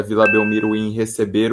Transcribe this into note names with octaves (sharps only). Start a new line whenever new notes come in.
G6 E7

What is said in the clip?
Vila Belmiro em receber